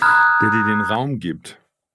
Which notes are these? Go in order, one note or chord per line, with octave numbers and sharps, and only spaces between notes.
A#5 B5 D#6 F6 F#6 G#6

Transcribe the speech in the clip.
der dir den Raum gibt,